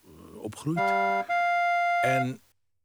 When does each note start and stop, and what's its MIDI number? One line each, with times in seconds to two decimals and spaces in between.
0.77 1.21 55
0.77 1.21 77
1.29 2.22 77